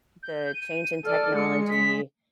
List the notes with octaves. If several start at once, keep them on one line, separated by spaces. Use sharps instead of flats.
G6
D#7
A4 D5 F6
G#3 C#7
B6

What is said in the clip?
the change in technology,